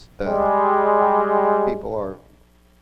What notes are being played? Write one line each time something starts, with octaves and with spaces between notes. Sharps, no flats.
G3 G#3